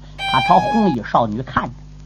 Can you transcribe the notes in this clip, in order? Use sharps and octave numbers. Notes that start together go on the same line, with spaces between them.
G5
G#5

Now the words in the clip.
他朝红衣少女看着。